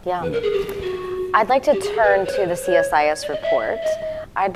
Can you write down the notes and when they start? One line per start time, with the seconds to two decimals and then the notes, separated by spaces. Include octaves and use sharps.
0.23 B4
0.33 A#4
0.43 G#4
0.53 G4
0.83 F#4
1.73 G4
1.82 G#4
1.93 A4
2.02 B4
2.26 C#5
2.33 C5
2.63 C#5
3.22 D5
3.32 D#5
3.43 E5
3.83 D#5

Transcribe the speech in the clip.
Yeah. You know. I'd like to turn to the CSIS report. I'd